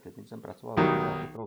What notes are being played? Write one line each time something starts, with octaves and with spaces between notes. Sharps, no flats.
B1 D#3 F#3 G3